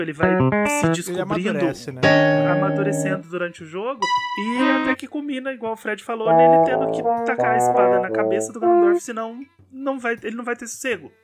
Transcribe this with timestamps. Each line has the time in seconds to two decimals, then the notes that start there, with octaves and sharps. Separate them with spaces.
0.23 F#3
0.40 C3
0.52 G#3
0.65 D4
0.84 E3
2.03 D#3 C#4 D4 C#5 D#5
4.02 B5
4.57 C4 D#4
6.26 E3
6.66 A1
7.04 A#3
7.39 B2
7.74 B2
8.09 A2
8.63 F4